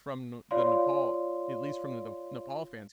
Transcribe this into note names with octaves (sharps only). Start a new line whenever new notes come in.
F4 C#5 D5 F5 C6